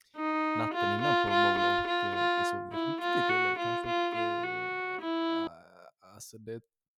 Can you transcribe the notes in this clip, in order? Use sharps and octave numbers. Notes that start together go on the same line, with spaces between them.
D#4
F4
F4
F4
F4
F4
F4
E4
F4
F#4
F4
F4
F4
F#4
E4